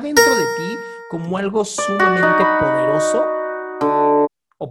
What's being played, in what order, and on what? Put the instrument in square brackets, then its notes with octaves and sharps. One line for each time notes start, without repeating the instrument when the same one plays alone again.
[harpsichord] A#4
[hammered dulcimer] D5
F#4
D#4
B5
D3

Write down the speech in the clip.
dentro de ti como algo sumamente poderoso o